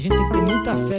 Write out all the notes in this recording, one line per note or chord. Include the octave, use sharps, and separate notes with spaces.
C2 G#4 B5
A3 E4
C6 F#6
B2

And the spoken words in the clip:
gente tem que ter muita fé